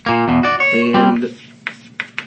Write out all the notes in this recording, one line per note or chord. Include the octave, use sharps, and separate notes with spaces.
A#2 A#3
E2 B2
F#4 D5
C#5
G3 C4